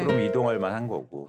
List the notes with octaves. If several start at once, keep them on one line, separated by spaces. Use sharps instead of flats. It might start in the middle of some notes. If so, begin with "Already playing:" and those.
A#4 C5 E5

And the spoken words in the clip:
그럼 이동할 만한 거고